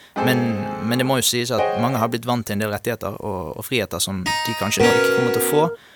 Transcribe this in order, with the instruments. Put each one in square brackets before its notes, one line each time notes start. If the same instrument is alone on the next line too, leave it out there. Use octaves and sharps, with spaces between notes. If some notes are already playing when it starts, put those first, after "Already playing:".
[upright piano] G#2 C4 G#4 A4 C5
G#4 C5 C#5 D#5 F#5 G5
[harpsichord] D#4
[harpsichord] B2 C#4 [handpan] A#4